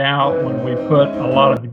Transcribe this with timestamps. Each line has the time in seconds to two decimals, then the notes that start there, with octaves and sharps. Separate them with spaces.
0.21 E3 C4 D#4
0.39 A2 C4 D#4
0.58 E3 C4 D#4
0.76 A2 C4 D#4
0.94 G#3 C#4 E4
1.13 A2 C4 D#4
1.31 E3 A3 C#4